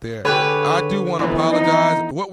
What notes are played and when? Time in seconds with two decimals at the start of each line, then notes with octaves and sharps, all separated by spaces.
0.25 D3 G4 G#4 B4 C#5
1.19 F2 E3 B3
1.52 D#4